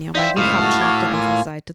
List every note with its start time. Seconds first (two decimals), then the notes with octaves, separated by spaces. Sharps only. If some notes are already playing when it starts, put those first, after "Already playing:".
0.15 D#4 C5 D5 E5 F5 G5 B6
0.37 F#1 C#2 A2 F5
0.60 F#4 A5
0.81 D6 G#6
1.13 A#3 F4 G#5